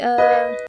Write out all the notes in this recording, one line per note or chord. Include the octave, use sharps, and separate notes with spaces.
B4 D#5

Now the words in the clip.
uh